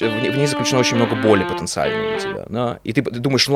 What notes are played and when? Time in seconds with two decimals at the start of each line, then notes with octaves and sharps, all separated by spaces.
0.03 D4
0.94 C4
1.05 D3
1.15 C3
1.24 F3
1.85 A3
2.15 G3